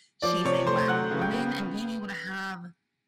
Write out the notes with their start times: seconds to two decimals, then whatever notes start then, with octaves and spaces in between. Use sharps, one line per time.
0.22 F3 D5 D6
0.45 C3 C#5 C#6
0.67 A3 C5 C6
0.81 G6
0.88 F#3 F#5 F#6
1.11 C#3
1.21 G5 G6
1.33 B3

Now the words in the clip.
she's a black woman, and being able to have